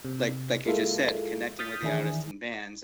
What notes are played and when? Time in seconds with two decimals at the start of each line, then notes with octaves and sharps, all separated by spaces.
0.05 C3
0.66 G#3 A#3 E4 F4 A4
1.59 D#6 F6 G6 A6 B6
1.83 D#3 E3 D4 E4 G#4